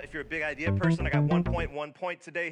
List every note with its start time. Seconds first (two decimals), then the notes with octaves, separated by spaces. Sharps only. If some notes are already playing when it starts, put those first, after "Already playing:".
0.67 G2
0.83 E3
1.00 C2
1.13 D3
1.31 F3
1.46 A#1
1.58 D#1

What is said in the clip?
If you're a big idea person, I got one point, one point today.